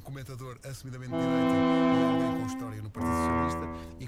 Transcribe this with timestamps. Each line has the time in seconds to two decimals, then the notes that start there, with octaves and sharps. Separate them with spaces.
1.11 E3 C4
2.97 E2